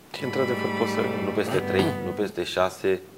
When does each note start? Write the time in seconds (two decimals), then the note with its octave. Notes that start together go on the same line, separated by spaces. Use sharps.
0.19 G#2 G3 A3 B5
1.56 G2 B3